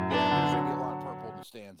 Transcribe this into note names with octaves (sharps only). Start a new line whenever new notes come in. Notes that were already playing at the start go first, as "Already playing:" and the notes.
Already playing: F#2 A2 F#3
B3 D4
D3
F#3